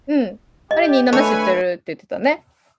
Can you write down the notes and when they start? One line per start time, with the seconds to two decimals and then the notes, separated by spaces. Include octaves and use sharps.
0.71 G4 D#5
1.13 A3 D4 A4 B4 C#5 G#5